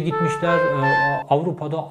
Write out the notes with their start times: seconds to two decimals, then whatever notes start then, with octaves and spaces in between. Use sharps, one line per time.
0.11 A4
0.47 C5
0.83 A5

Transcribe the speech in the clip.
gitmişler e, Avrupa'da